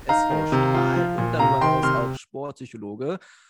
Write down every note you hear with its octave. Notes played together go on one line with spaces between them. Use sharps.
D#4 F5 A#5
D#3
C3
F4
F3
A#2
C3 F5 A#5
D#3 G5 C6
C3 C6 F6